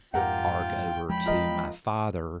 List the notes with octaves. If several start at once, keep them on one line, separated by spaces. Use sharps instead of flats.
F2 G#2 F4 G4 A#4 F#5 G5
E2 F3 G#3 G5 B5
F4 A#4 D#5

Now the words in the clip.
arc over to my father,